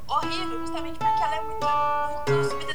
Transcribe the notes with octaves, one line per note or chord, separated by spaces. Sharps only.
E4
A4
D4
C#3
C#5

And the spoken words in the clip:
horrível, justamente porque ela é muito, muito subida